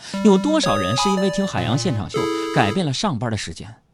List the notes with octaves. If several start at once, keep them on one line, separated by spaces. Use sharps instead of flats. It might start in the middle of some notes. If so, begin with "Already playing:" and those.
G3
C#5 D#6
G#5 B5 D#6
D5
A#2
E4 G#4 A4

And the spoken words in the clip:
有多少人是因为听海洋现场秀改变了上班的时间，